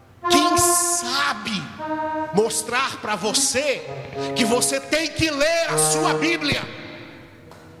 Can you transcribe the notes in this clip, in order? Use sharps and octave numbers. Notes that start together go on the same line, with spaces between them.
F4
D#4
C4
C#4
C4
D#3
C#3
C3
C#3
D#3